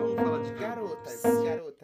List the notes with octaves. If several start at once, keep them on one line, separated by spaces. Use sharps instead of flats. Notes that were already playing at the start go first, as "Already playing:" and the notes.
Already playing: A#3
A#3
A#3